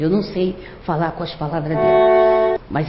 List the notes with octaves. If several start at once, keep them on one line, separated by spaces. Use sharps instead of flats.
A3 F#4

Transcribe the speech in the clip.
Eu não sei falar com as palavras dela, mas